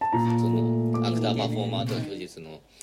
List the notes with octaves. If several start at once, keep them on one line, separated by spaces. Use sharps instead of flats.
A5
A#2 A#5
A3
A3 D6
A#2
C3